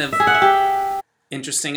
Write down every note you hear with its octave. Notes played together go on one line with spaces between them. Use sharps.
E5
G#4
F#5
E5
G4